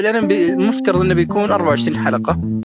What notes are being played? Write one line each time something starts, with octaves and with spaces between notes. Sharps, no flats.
D4
C4
D#2
G3
G2
A#2
A2
E2
A2